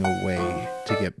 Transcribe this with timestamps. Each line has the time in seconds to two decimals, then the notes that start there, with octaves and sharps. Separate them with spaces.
0.04 F#5
0.36 G#1 F3 C#6
0.64 C5
0.89 A4 D5 D#5 E6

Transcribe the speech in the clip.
a way to get